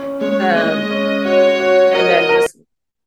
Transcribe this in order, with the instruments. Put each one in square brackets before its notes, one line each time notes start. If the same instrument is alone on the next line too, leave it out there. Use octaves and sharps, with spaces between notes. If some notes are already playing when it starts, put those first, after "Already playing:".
Already playing: [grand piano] C#4
[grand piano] G#3 [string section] C#5
[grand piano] G#3 [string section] D#5
[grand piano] C#4
[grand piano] F#4 [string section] C#5
[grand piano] F#4
[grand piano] A#4 [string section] D#5
[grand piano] A#4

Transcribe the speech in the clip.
Um, and then just